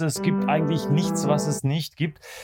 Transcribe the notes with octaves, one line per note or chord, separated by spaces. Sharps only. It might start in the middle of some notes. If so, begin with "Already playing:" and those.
G3
B3
A3
G3
E3
G3
A3